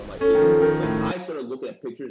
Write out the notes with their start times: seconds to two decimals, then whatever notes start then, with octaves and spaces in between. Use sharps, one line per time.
0.21 C#4 A4
0.35 D#3
0.41 F3
0.62 D#3
0.83 A2